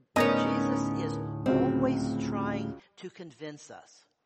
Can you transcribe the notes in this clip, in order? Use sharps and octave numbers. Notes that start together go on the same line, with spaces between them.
D2 A2 B3 C#4 D#4 G#4 A#4 D#5
C#2 C#3 F#3 C4